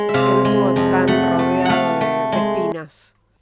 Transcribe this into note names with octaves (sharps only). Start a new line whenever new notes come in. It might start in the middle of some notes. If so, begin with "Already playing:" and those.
Already playing: G#3
E5
C3 F5
G#3
F2
A3 F#5
A3
A3 F5 F#5
A3
G#3